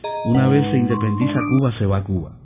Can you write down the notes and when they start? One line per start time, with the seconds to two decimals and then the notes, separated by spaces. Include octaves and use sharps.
0.04 G#4 D#5 A#5
0.35 G#2 B4 F#5
0.90 C6 C#6
1.21 D4
1.38 D6 D#6 D7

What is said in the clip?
una vez se independiza Cuba, se va a Cuba.